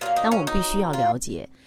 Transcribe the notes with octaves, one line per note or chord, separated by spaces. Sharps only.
A#2 F#3 A#3 F4
D#4
C#4
D#4
F4